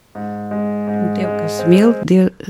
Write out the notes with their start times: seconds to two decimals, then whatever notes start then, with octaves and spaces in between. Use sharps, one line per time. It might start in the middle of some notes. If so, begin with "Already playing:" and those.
0.15 G#2
0.51 G#3
0.87 G#2
1.24 G#3
1.59 C4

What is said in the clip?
Un tiem, kas mīl, diev,